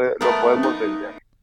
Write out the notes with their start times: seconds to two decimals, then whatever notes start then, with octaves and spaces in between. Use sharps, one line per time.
0.21 A3 B3 A#4
0.63 D#4